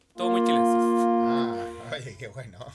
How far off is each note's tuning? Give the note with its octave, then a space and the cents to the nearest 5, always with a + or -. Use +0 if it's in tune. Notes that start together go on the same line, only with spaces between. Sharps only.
A#3 +0 F4 +5